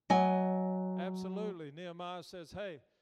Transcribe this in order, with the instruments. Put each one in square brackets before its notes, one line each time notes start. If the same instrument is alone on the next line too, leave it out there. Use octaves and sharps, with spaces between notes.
[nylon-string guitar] F#3 D#5 G#5